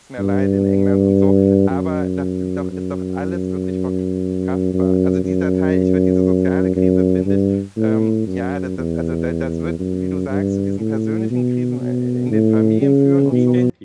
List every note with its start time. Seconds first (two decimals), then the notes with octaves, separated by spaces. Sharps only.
0.19 G2
1.70 F#2
2.72 F#2
4.73 F#2
5.24 F#2
6.76 F#2
7.26 G2
7.77 A2
8.27 F#2
8.78 E2
9.79 F#2
10.29 G2
10.79 A2
11.30 B2
11.81 B2
12.31 A2
12.81 C#3
13.32 B2